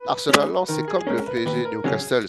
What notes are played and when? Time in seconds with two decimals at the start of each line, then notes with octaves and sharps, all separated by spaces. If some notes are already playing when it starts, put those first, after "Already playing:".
Already playing: B4
0.29 G#3 C#4
0.68 D#3 A#4
0.88 G#4
0.98 G#4
1.07 G#3 C#4 A#4
1.26 B4
1.46 D#2 B4
1.65 A#4
1.84 C#3 F#3 C#4 G#4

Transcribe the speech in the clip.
Arsenal-Lens, c'est comme le PSG Newcastle.